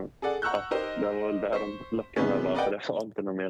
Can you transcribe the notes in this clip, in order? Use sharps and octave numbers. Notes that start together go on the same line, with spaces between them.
G#4 A4 D5 F#5
F#5 A#5 C#6 E6 F#6 G6
D#4 G4 A#4 C5 D#5
C5 C#6 B6
C3 E3 G#3 B3 C#4
A#4 B4 D5 D#5 F#5 G5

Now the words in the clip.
ja, det var väl det de lockade mig bara, så det var inte något mer